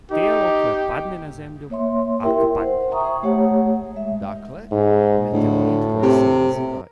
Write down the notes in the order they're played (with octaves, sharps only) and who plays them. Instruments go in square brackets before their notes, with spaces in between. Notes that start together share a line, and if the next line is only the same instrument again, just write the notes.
[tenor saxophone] D#4 [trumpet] G4
[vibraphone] A#3 C#5 E5 C6
E4 G4 A#4 E5 G5 C6
C5 F#5
E5 G5 A#5 C#6 D#6
A3 G4 C#5 F#5
G#3 E5
[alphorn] G#2
[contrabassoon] D2 [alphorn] A2
[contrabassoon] C3